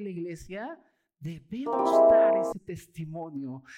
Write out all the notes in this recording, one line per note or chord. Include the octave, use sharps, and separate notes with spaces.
A#3
C4
G3
E4
G#3